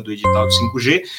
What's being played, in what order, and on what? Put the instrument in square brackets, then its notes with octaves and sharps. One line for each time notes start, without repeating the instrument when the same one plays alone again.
[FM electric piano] F#2 C5 C6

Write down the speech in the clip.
do edital de 5G,